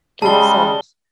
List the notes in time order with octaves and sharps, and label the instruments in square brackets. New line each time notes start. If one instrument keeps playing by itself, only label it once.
[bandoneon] C#3 G3 G#3 [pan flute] G#4 [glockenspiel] A5 G7